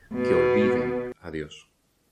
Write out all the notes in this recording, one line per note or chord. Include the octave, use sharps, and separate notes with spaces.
B2